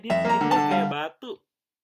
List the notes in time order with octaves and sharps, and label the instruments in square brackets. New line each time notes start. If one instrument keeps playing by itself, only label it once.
[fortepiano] F2 E5
A#3 A#5
D3
A5
D3
G3 F5